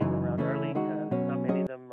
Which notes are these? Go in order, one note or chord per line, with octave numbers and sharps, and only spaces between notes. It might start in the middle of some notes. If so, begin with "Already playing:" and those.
F#2 C#3 E3 G#3 D#4
C#3 E3 A3 C#4 E4
D#3 G#3 D#4 F#4
B2 F#3 C#4
F#3 C#4 G#4 D#5